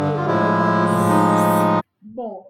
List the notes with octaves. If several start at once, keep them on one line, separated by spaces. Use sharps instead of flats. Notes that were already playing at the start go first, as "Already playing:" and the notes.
Already playing: G2 D3
F4
A2 F3 G#3 E4
D#4